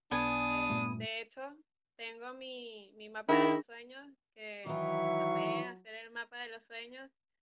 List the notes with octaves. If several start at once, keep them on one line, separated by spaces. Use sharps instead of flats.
B1 B3 D4 G#5 D#6
G2 A#2 A3
D#3 D4 E4 G#4 A#6
D#3 E3 F#3 E5 C#6